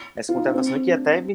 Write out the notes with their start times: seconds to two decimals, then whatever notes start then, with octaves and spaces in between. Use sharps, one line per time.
0.29 F4
0.37 D#4
0.46 D4
0.54 C4
0.88 D4